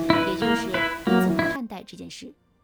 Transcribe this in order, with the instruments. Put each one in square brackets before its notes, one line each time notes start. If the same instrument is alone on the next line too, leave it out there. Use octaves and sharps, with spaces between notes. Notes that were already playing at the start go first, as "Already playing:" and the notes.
Already playing: [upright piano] E3
[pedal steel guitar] E4 B4
A#3
E4 B4
[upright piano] F#3 [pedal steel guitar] A#3
[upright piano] E3
[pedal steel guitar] E4